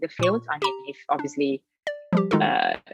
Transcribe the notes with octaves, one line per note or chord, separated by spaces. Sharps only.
A#2 C#6
G4 A#5
D4
D5
F3 G3 G4
D#3 G#3 D#4 F4 F#4 A4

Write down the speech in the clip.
the field. I mean if obviously uh,